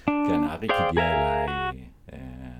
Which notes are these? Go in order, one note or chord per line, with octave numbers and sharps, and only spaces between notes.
D4
G#4 C5 D5 F5 G5
G#4 A#4 E5 F5 G#5
F#4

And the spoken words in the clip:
כן, אריק הגיע אליי אה,